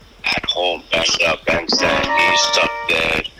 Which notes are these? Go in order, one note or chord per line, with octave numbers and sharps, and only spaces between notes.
C#4 E4
D5 A#5
A#4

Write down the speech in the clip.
at home, banged up, banged stand. He's stuck there.